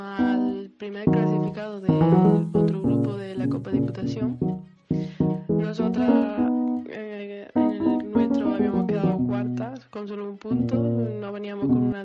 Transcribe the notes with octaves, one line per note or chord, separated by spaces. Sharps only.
B3 D#4
D#3 F#3
D#3
E3
F#3
E3 G#3
E3 G#3
A#2 C#3
B2
A#2 C#3
A#2 C#3
A#2 C#3
B2
D#3 F#3
D#3 F#3
D#3 F#3
E3 G#3
F#3 A#3
B3
A#3 C#4
B3 D#4
B3 D#4
E4
B3 D#4
A#3 C#4
A#3 C#4
B3 D#4
G#3 B3
F#3 A#3
E3 G#3
D#3 F#3
B2
B2
A#2
A#2
C#3
B2